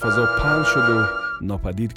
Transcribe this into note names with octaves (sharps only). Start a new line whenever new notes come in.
A#2 E3 D6 F6